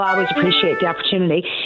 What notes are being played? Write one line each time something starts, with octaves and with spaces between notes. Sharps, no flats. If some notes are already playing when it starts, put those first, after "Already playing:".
F#5
B4
G5
D4
A4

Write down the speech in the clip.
I always appreciate the opportunity.